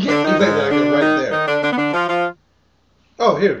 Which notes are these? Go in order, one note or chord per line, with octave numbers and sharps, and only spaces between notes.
D3 D4
D#3 D#4
G#2 G#3
D3 D4
D#3 D#4
D#3 D#4
D3 D4
D3 D4
B3
D3 D4
F3 F4
F3 F4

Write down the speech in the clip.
Yeah, next to it. exactly. Like they're right there. Oh, here.